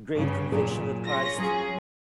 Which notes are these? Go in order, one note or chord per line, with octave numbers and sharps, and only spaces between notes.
G2 C#3
A#2 F#3 G#4 D5
C#4 F4 A#6
F#3 G#4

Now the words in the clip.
great conviction that Christ